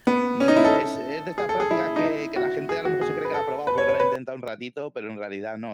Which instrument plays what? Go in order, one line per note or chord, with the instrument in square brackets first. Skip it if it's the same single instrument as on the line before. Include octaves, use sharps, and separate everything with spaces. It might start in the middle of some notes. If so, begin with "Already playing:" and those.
[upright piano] B3
C#4
D#4
E4
A4
G#4
A4
G#4
E4
D#4
E4
F#4
G#4
F#4
G#4
B4
A4
B4
C#5
C#5
B4